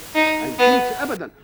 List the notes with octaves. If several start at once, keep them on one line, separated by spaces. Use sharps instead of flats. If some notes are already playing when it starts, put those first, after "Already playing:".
D#4
B3